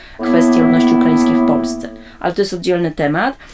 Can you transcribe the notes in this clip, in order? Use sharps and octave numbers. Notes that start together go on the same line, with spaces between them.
A2 A#3 B3 E4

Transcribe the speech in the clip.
kwestia ludności ukraińskiej w Polsce, ale to jest oddzielny temat.